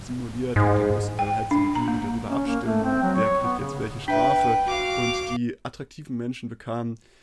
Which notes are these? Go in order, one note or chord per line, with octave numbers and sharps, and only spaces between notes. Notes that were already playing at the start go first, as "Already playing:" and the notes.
G#2
G5
D4
A#5
A#3
C#4
A#3
A3
C4
F#3
C#5
B3
C#3
D4 B4 E5 G5
F#4 F5 D6